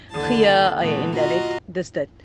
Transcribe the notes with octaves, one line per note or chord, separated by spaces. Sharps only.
D#2 D3 E3 A5
A#2 D3 E3 G#3 A3 B3
F4 F#4 D#5 A#5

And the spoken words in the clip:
gee uh, en dan net dis dit,